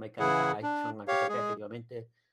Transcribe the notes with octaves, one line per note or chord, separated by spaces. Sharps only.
C#3 E3 E4 G#4 F#5
D4
G4 C#5 F5
G#3 G#4